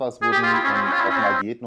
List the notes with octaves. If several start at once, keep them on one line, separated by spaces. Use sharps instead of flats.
G#4
G4
F4
E4
C#4
C4
C#4
F4
E4
C#4
C4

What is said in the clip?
war, es wurden ähm, auch mal Diäten